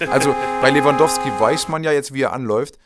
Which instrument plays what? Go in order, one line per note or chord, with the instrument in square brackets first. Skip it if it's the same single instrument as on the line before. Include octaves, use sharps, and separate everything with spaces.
[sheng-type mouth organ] C4 G#4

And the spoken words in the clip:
Also bei Lewandowski weiß man ja jetzt, wie er anläuft.